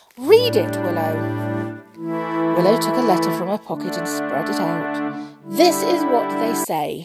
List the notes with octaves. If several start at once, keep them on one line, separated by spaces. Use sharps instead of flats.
A2 G3 D4
E3 A3 E4
D3 A3 D4
D3 G3 E4